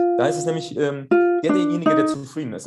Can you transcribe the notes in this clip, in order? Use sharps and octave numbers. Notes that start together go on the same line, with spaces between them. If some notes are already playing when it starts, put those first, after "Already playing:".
Already playing: F4
F4
D4
D#4